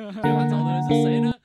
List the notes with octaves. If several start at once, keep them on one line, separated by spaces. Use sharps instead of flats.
D3 A#3 F#5 A#5
D3 A#3